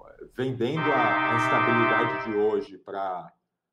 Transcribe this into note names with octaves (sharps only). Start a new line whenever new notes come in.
C3 D#4 E5 C6 D6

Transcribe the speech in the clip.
vendendo a, a instabilidade de hoje para